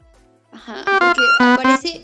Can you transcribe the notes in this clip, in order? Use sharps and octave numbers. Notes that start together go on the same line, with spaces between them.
G4
F4
F6
B3
C4